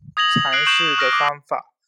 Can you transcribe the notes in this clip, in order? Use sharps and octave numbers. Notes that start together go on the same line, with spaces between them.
D#6 G#6 A#6 F7 F#7
F#6 C7 D7 F#7
C#6 G6 E7 F#7
C#6 F6 A#6 D7
D6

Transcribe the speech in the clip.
尝试的方法。